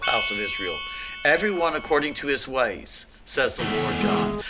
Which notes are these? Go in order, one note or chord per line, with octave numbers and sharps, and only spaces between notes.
C#6 F#6 C#7 E7 F#7 G7
E2 A3
G#3